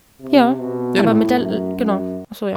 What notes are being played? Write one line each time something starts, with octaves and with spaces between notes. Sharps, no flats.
C3
B2
A2
F#2
F#2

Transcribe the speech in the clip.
Ja, Ja, aber genau. mit der, genau. Achso, ja.